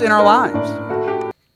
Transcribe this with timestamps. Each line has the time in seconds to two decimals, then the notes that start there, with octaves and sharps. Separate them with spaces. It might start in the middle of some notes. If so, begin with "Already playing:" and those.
Already playing: A2 D4
0.19 D4 A#4
0.54 A2 D5
0.89 A3 F#4
1.08 G4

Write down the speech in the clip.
in our lives